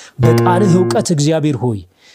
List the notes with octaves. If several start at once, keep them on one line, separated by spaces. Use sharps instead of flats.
A#2